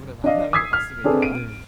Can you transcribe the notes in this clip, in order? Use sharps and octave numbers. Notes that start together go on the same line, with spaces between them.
D4 D5 D#5 F5
D#6 E6 G#6 B6 C7
F6
C4 D4 G#4 A4 B4
D7 D#7